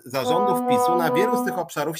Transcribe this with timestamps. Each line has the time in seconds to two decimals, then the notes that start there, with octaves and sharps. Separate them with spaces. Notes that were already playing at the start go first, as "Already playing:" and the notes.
0.25 B3
0.66 B3
1.08 B3